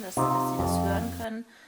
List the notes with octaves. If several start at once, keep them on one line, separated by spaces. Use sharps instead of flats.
C3 D#4 F4
F2